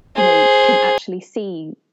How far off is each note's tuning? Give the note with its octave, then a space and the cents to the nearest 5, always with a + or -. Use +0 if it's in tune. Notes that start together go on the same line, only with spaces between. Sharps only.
G#4 +0 C5 +10